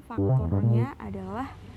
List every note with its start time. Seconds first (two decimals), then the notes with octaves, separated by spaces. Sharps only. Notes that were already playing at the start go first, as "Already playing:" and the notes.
0.18 G2
0.29 C3
0.40 E2
0.52 G2
0.63 A#2